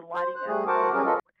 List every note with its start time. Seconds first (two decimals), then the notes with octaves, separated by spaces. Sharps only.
0.15 C5
0.36 C5 F#6
0.47 G3 A3 G#4
0.67 F#4 A#4 C5 F#5 A5 D6
0.94 F#3 G3 C#4 G#4 A#4
1.06 F4 A4 B4 D#5